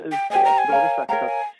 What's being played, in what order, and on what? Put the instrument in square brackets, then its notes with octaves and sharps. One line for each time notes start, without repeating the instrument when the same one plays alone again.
[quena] G5
[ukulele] G4 C5 D#5 [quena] G#5
[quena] A#5
G#5
[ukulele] A#4 C#5 F5 A#5
[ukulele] A#4 C#5 F5 A#5 [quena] G5
[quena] G#5